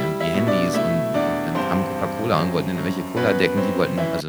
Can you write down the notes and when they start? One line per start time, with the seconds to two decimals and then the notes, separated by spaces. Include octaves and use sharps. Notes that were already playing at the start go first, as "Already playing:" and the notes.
Already playing: G3 E4 E5
0.20 E4 E5
0.34 B2
0.47 D4 D5
0.74 A3 E4 E5
1.14 E2 D4 D5
1.55 G2 C4 C5
1.96 G2
2.36 F#2
2.76 F#2
3.17 F#2 B3 B4
3.57 F#2 C4
3.98 E3 E4